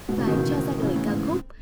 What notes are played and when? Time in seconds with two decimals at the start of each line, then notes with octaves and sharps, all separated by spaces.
0.08 G#2 B2
0.18 A2 C#3
0.27 B2 D#3
0.36 C#3 E3
0.82 C#3 E3
0.95 A2
1.07 G#2